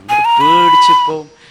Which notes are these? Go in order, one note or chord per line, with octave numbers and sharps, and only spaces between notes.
G#5
A#5
B5